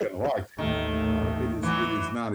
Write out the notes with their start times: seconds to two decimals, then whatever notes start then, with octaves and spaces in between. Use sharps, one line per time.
0.58 A1 D#2 D#3 A3
1.63 E3 F#3